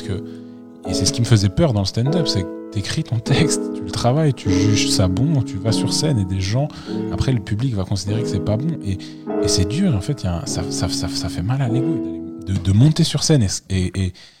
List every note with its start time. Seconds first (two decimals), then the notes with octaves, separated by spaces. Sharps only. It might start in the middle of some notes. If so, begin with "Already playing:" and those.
Already playing: A2 G#3 B3
0.84 A3 C#4 G#4 C#5 E5
2.05 A3 E4 B4 E5
3.26 G#3 B3 D#4 A4
4.45 C#3 G#3 D#4 A4
5.66 D#3 F#3 C#4 F#4 A4
6.86 A2 F#3 A3
8.07 D#3 G#3 B3 D#4
9.27 G#3 D#4 A4 E5
10.46 C#3 G#3 C#4 F#4
11.67 E3 B3 E4 A4 E5